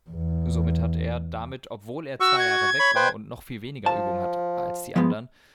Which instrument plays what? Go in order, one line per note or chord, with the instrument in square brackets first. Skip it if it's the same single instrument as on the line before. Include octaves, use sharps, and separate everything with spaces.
[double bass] E2
[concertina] F#4 C#6 [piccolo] E6
[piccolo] G#6
[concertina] C#5 B5
B4 C5 G5
[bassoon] F3 [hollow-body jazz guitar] A5
[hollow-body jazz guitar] F3 G#3 B3